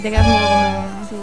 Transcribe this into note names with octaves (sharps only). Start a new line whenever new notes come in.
F#2 D5 G#5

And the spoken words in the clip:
te quedas un poco como...